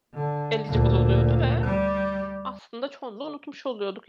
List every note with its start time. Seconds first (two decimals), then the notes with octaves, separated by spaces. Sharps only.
0.14 D3
0.67 D2 A#2
1.63 G3